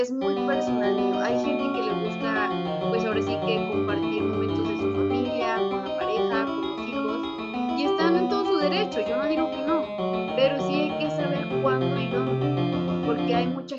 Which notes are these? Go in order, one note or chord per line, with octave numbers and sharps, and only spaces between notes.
G3
B3
D#4
B2
G3
B3
D#4
B2
A3
C#4
F#4
F3
A3
C#4
F#4
F3
D#3
F#3
A3
G2
D#3
F#3
A3
G2
E3
A3
G2
G2
E3
A3
G2
G2
C4
D#4
F#4
G3
C4
D#4
F#4
G3
C#4
E4
G#4
A3
C#4
E4
G#4
A3
B3
E4
G4
F#3
B3
E4
G4
F#3
C4
D#4
G#3
G#3
C4
D#4
G#3
G#3
F#3
A3
D#3
D#3
F#3
A3
D#3
D#3
F3
A3
C3
C3
F3
A3
C3
C3
D3
F3
F2
F2
D3
F3
F2